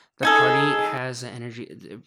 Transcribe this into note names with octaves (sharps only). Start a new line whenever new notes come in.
D#4 G#4 A4